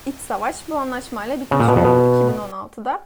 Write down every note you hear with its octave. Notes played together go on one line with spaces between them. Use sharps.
C#3
A#2
B2
F2
B2